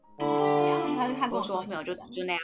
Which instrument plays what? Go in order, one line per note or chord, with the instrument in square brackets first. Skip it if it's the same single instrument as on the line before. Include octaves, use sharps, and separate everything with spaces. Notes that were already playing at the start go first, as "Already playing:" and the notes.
[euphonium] D3 [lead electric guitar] E4
[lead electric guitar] G4
F4
E4
D4